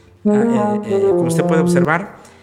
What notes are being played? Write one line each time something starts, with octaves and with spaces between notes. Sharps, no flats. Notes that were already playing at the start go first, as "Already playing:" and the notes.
G#3
A#3
G#3
G3
G3
F3
E3
F3